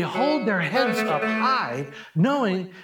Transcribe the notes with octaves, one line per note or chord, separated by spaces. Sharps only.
F#3
B3
A3
A3
F#3
A3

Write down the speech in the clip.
hold their heads up high, knowing